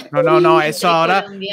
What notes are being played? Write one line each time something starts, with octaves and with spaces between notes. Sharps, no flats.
C5
B4
F4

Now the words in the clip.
No, no, no, eso ahora